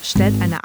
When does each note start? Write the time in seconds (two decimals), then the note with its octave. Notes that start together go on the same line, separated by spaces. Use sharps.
0.15 G#1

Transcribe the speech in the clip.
stellt eine